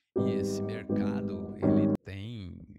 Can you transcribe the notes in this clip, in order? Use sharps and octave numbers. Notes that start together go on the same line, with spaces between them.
G#1 G#2 G3 B3 G4
G#1 G#2 G3 B3 G4
G#1 G#2 D#3 G3 C#4